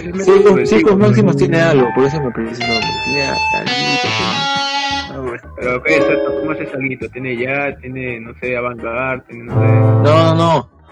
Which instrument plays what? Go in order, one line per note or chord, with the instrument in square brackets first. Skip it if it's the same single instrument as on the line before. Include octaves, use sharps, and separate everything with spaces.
[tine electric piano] F#4 G#4
B2 G3
C#3 G3
G5 A5
[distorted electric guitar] F5
A5
B3
A2
C#4
[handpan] E4 C#5
[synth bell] D#4 G#4 D5
[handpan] G4
[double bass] A2 C3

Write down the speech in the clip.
Es progresivo, cinco pues. máximos tiene algo, por eso me parece ese nombre. Tiene alguito, tiene. Ah, bueno. Pero, ¿qué exacto? ¿Cómo es ese alguito? Tiene ya, tiene, no sé, avant tiene, no sé. No, no, no.